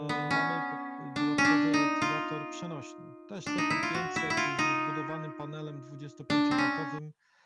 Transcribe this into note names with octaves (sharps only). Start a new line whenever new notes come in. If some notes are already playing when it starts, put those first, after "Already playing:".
Already playing: D3
B3
C#4
D4
C#4
D4
D#4
F4
D4
D#4
E4
F4
F#4
E4
E4
F4
D#4
D4
C4
C#4